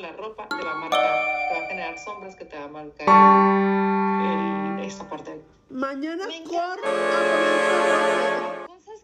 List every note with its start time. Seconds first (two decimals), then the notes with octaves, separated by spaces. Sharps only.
0.51 D#4 C#6 F6
0.92 D5 D#5 F#5 D6 E6 D7 G7
3.07 G3 A5 C#6
6.83 F3 A3 D4 G#4 C#5